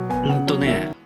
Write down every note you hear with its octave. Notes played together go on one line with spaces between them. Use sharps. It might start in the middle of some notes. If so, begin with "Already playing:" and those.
Already playing: B2 F#3
B3 G#5
C#3 F#5
F#3
D#3 E5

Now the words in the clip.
うんとね、